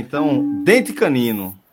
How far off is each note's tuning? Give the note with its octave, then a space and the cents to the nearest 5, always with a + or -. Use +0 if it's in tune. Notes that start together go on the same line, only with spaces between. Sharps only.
D4 -30
D4 +5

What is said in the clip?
então, Dente Canino.